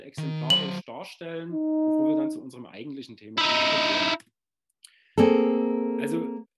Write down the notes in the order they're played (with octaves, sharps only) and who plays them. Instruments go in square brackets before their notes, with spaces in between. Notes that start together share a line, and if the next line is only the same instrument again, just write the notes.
[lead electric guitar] D#3
[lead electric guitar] F#3 C5 [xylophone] F#7
[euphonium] D#4
[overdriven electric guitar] D#4 E4
[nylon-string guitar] A#3 C4 G#4 A4